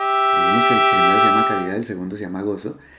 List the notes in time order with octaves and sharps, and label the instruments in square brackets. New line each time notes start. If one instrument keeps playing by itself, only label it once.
[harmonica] G4 E5